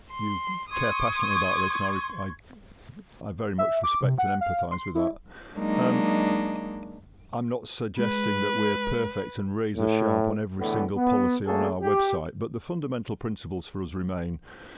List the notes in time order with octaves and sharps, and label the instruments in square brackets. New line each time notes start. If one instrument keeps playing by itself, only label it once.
[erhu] C6
[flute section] C6 C#6 G#6 [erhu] D#6
[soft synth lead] E5
D6
C3
F#5
F5
C6
E4
[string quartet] F#3 G#3 A#3 D4 D#4
[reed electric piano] G#3 [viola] B4
[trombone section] A2
E2 A2 D3 E3 A3 B3
B3
A3 A#3 C#4 F#4 G#4 A4
G4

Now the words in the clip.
you care passionately about this, and I, I, I very much respect and empathise with that. Um, I'm not suggesting that we're perfect and razor sharp on every single policy on our website, but the fundamental principles for us remain